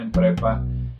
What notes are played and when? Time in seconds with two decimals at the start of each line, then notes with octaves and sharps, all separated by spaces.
0.14 F3
0.37 B1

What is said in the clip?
en prepa